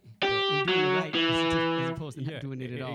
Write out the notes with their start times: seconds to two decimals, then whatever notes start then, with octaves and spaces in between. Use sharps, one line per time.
0.23 G4
0.69 F#3
1.15 E3